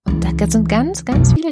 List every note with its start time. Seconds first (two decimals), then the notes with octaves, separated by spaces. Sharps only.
0.08 C#2 E3
1.12 B1 F2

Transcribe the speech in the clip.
Und da sind ganz, ganz viele,